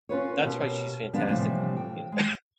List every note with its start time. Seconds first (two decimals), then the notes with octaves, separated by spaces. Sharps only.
0.09 C#4 F4 B4 C#5
0.44 B2 G4 A#4
1.13 D3 F3 G3 A#3 B3 D4
1.28 A2 C3 E3 F3 G3 A3
1.77 G5
2.12 G#3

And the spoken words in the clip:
That's why she's fantastic.